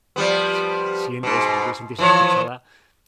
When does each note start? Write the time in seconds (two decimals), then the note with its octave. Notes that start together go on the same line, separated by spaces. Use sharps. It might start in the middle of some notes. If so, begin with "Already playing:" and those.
0.16 F3 G3 B3
1.23 G#2 B2
1.99 E3 F3 C#5